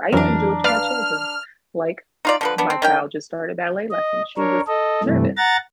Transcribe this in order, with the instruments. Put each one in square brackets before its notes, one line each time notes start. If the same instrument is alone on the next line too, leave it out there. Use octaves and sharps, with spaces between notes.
[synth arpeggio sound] F2 E3 F#3 [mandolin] D4 A#4
[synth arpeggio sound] B4 D5 F5 [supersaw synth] F6
[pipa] D#4 F4 D5
D3 F3 B4
B3 D4
C4
D#3 C#4 G5
[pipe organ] D#5
D4 A#4 C#5
A4 D#5
G2 C3 E3 A3
F#5 A#5 A6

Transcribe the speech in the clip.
I even do it to my children. Like my child just started ballet lessons. She was nervous.